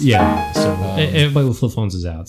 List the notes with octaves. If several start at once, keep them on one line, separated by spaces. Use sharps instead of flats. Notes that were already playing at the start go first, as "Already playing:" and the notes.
F#5
D#2 D#3 G#3 G#5
G#5
D#3 G#3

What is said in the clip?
yeah, yeah. So Um, everybody with flip phones is out.